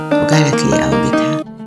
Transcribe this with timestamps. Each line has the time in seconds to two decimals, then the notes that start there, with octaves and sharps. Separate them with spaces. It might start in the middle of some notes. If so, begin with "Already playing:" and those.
Already playing: D#3
0.11 D4
0.32 D#3
0.53 A#3
0.72 D#4
0.92 A#3
1.13 D#4